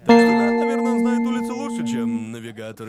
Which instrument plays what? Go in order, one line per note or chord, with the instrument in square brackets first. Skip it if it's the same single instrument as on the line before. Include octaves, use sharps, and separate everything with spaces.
[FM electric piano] A#3 A5 C7